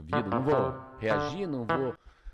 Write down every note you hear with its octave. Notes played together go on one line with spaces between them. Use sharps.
D3
A#2
C3
D3
E3